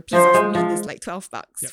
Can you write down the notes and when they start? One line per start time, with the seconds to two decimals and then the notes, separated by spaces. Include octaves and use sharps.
0.13 F3 C5
0.34 G#3
0.55 F3